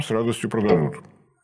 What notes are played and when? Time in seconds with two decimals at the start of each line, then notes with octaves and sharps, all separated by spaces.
0.69 F2 D3 F#3 A3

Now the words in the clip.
с радостью продадут».